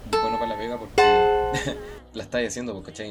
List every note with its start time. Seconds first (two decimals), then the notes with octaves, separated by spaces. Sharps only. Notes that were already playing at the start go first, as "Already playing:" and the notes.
0.13 A4
0.98 G#4 C5 F#5 A5